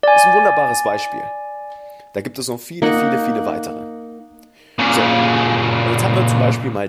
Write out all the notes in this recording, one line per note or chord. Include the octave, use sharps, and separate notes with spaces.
D5 G#5
A#3 D#4 F#5
A#2 C#3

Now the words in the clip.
Das ist ein wunderbares Beispiel. Da gibt es noch viele, viele, viele weitere. So, und jetzt haben wir zum Beispiel mal